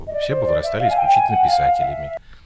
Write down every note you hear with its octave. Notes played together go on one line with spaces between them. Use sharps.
D#5
D5
C5
D5
E5
F5
G#5
G5
G#5
F#5
F5
E5